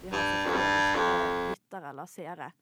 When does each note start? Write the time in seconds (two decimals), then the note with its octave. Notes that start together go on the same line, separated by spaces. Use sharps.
0.12 G2
0.46 F2
0.54 G2
0.95 F2